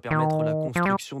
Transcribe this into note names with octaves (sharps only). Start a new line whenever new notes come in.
D#3
F3
G3